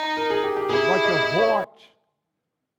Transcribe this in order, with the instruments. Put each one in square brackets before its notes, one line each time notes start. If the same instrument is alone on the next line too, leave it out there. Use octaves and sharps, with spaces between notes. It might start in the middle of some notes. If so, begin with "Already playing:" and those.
Already playing: [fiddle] D#4
[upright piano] A#4
G#4
G4
G4
[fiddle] E4 [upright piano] G#4
[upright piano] D#5
D#5
C#5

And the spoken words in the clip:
met wat je hoort.